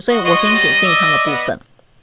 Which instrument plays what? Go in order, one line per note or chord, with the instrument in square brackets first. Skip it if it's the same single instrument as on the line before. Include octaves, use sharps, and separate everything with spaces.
[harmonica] F#4 D#5
[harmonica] F#4 C#5 C6 [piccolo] D#5
[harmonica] G3
D5 E5
B3